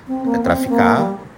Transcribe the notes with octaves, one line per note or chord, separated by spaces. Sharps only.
C4
A#3
C4
C4
A#3
G3